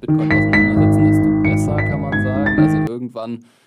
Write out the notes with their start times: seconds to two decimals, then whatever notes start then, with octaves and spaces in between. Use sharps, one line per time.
0.08 D#3
0.30 G#1 B6
0.53 G#2 B6
0.76 G#1
0.99 D#3
1.21 G#2
1.44 G#1 C#7
1.67 G#1
1.78 B6
1.90 G#1
2.12 G#2 G#6
2.35 G#2
2.46 A6
2.58 D#3